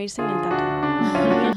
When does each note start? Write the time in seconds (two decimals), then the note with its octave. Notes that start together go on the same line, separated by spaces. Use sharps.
0.19 D3 F4 G#4
0.35 F3
0.51 D2 D4 F#4
0.67 D2
0.83 C#3 D4
0.99 F#3
1.14 D2 C#4 F4
1.30 D4 F#4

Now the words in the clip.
irse ni el tato. Ni el